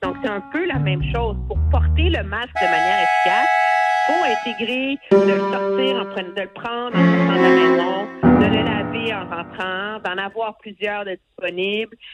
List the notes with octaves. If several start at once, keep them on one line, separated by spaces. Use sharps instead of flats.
C#4
D3
B1
D#2
E5 F#5 G#5
G3
F3 A3 C#4
C4 E4 F#4
E2 G2 A#2 B3 D4